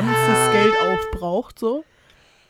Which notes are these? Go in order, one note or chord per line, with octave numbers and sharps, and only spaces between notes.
A4